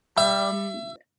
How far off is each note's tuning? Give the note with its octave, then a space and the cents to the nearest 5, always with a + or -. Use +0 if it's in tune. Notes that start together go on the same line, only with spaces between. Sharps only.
E5 +30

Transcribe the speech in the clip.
um,